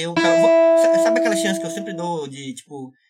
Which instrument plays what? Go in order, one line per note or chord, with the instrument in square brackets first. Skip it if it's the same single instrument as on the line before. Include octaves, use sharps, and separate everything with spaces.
[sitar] E4